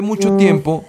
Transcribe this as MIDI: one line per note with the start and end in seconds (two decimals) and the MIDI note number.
0.18 0.54 55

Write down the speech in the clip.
mucho tiempo,